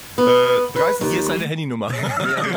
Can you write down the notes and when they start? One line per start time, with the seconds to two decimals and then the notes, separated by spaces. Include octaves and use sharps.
0.18 B3
0.76 B4
1.01 D#2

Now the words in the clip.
Äh, 30 Hier ist Sekunden. deine Handynummer.